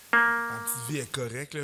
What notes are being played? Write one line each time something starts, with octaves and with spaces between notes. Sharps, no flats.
A#3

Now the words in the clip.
ma petite vie est correcte, là.